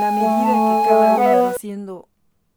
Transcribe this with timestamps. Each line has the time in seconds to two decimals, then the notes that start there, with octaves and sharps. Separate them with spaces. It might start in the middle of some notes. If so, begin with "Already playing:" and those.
Already playing: G#5
0.21 A3
0.44 A5
0.54 G#5
0.86 A3
1.17 B3 F#5
1.26 E5
1.34 C#5
1.41 B4